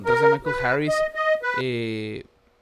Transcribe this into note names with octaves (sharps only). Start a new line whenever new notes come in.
A#4
B4
D#5
D#5
B4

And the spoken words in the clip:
detrás de Michael Harris. Eh,